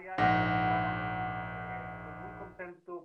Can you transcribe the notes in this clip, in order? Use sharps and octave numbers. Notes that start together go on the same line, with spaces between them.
A#1 G#2 F#5 A#6